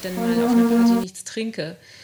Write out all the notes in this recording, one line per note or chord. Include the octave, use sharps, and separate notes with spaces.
A#3
A#3
B3
A#3
A#3